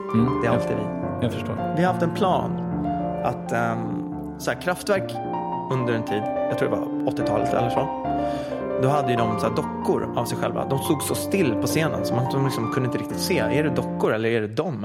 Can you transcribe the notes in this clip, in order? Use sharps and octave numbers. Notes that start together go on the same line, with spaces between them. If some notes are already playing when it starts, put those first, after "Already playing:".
Already playing: G3 C6
D6
D2
C6
F3 D5
C3
G1
A#3
F3 F5
A#2
F1
F1
D2
F5
F3 D5
D5
F3
G5
C4
D3
D2
C3
C3
A#2 D5
G5
A#1
A#5
C3 A#5
C6
D4
C3 G5
D5
D4 D5
C5
D3
D3
C2 D5
F5
C4
G5
C4 A#5
D2 F5
D5
C3 D5
C5
G3
D5
C4 F5
F5
F2 C6
D6
A#3 C6
A#5
A#3
A#5
A#1
A#5
A#1
G1 G5
A#5
G1 C6
C6
D3 D5
C5
G2
D5
A#1 C5
D5
A#1 D5
G5
D3 A#5
C6
D3
D6
D4
F2
D4
F3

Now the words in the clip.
Mm, Det är jag- alltid vi. Jag förstår. Vi har haft en plan att um, så här, kraftverk under en tid, jag tror det var 80-talet eller så. Då hade ju de så här, dockor av sig själva. De stod så still på scenen så man liksom kunde inte riktigt se. Är det dockor eller är det dem?